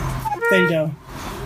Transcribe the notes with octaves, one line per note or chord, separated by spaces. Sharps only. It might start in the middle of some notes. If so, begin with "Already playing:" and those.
A5
G#5
F4
A#4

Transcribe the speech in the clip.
Wälder,